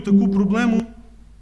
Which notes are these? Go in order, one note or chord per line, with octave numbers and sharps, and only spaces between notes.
G3